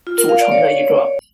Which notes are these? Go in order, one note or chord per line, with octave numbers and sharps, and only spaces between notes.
F4
A#4
F5
D5
C#5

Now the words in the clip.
组成的一个